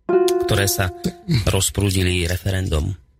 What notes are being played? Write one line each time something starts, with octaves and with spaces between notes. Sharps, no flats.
F4 F#4